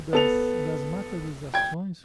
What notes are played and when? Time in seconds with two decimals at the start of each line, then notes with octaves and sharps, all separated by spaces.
0.13 B3 A4 F7
1.54 G5 G#6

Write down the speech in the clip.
das, das materializações,